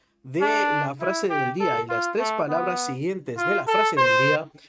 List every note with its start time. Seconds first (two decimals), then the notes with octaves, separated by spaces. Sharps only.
0.41 D4
1.00 E4
1.30 G4
1.60 A4
1.89 F4
2.19 A3
2.49 B3
3.37 F4
3.67 A4
3.97 C5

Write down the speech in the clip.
de la frase del día y las tres palabras siguientes de la frase del día